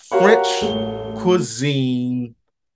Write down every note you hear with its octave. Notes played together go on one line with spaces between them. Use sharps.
F#4 G4 A#4 C#5 F5 F#5
A1 A3 G7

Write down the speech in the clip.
French cuisine